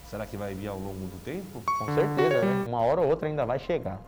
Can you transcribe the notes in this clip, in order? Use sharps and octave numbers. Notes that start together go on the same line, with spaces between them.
C#6
D3
F#4
C#5
G3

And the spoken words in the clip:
Será que vai vir ao longo do tempo? Com certeza, né? Uma hora ou outra ainda vai chegar.